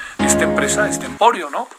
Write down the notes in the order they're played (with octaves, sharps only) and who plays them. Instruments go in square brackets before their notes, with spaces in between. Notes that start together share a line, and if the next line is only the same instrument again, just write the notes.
[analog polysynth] E2 D#3 G#3 C#4 D#4 F4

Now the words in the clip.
esta empresa, este emporio, ¿no?